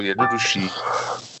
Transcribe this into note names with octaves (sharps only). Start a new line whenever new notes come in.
G5 D6 A6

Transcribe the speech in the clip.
jednodušší?